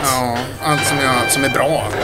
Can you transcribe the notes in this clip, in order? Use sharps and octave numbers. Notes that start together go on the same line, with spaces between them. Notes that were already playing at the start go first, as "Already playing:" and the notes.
G5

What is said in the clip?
Ja, allt som, jag, som är bra.